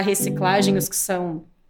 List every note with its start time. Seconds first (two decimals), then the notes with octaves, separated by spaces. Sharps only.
0.20 D3 G3 B3
0.58 D3 G3 B3